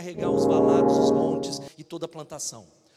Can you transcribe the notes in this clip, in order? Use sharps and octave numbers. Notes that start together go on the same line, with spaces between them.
A#1 D#2 C#3 G#3